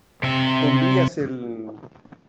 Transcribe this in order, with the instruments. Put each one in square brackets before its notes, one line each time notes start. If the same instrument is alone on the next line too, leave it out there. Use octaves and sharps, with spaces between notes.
[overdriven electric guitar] C3 E5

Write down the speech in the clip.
pondrías el,